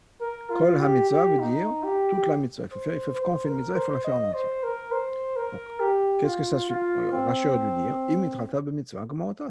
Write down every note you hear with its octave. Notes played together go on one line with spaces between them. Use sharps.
A#4
F4
G4
G4
D#4
G4
C5
C5
A#4
C5
D#5
C5
A#4
C5
A#4
G4
F4
F4
C4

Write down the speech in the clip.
Kol HaMitzvah veut dire toute la mitzvah. Il faut faire, il faut, quand on fait une mitzvah, il faut la faire en entier. Donc, qu'est-ce que ça suit Rashi aurait dû dire Imitrata Mitzvah Gomorota.